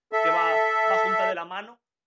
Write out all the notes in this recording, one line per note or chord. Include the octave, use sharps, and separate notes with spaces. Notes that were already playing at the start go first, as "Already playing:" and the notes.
A4 E5